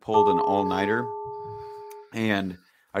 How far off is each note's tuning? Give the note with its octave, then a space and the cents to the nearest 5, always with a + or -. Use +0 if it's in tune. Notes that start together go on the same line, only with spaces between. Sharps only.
G#4 +0 A5 +0 D6 +5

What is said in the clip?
pulled an all-nighter and I